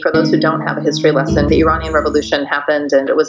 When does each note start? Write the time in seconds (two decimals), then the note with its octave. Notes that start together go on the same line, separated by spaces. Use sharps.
0.14 D3 D#3 A3 C4 D#4
1.27 C#2 F#2 G3 A3 E4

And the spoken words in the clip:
For those who don't have a history lesson, the Iranian Revolution happened, and it was